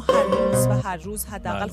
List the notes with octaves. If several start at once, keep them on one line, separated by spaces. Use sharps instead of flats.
C5
G3 C#5
G3 C5
B2